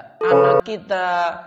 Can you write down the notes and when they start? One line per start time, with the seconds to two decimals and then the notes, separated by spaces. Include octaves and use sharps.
0.21 A4
0.30 C#3 B4